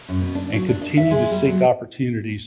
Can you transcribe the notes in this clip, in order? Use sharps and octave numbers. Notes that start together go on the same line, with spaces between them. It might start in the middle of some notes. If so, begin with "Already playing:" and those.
F#2
B2
D4
F#3
D4
D#5
E5
G#3
G3
F#3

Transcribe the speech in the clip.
and continue to seek opportunities